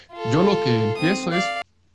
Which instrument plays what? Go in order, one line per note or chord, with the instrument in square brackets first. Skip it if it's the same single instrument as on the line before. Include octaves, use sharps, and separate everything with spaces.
[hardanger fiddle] F4 A4
C4 D#6
D5 F5